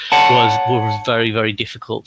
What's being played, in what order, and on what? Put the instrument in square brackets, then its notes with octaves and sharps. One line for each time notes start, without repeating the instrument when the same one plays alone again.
[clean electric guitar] C#5 F#5 A5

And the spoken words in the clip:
was was very very difficult.